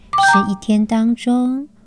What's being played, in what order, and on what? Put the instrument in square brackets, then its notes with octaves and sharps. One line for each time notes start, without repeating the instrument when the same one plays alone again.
[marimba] D6
G5
G6
A#5
D6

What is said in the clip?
是一天当中